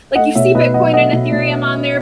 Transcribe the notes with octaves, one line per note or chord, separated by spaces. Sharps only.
A3 D#5 F#5
B2 C#5 E5
B2 B4 D#5
F#3 D#5 F#5
A3 D#5 F#5
B2
B2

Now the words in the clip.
like you see bitcoin and ethereum on there